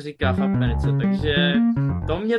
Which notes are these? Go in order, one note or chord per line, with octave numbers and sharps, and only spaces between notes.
F#2
G3
B2
C#2
C#3
G3
E1
F3
A#3
C#3
F2
F1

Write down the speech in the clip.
říká v Americe, takže to mě